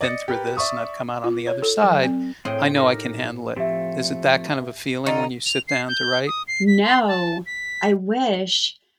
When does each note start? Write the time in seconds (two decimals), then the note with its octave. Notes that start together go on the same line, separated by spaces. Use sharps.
0.01 D5 D#5 A6 C#7
0.28 G4 A#4 B4
0.57 D5 E5 C#6 D#6
1.24 F4
1.47 C#5
1.62 A4
1.84 F#3
2.03 C4
2.45 A2 C4 G#4 D#5 G5
2.76 D#4 G4 A#4
3.56 F3 A3 C4 G4 E5
5.06 D3 D#4 F4 A4 C#5
5.46 F7
5.68 C7
5.88 G6
6.27 D#6
6.48 C7
6.67 B6
6.83 C6
7.08 A5
7.46 B6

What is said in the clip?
been through this and I've come out on the other side, I know I can handle it. Is it that kind of a feeling when you sit down to write? No, I wish.